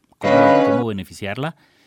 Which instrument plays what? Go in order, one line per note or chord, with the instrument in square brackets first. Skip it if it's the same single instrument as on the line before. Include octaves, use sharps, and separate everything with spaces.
[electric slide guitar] D3 D#5 F5 [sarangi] C#4 [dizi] B4